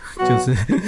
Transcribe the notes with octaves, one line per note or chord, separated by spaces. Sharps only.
B2 F#3 F#4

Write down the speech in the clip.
就是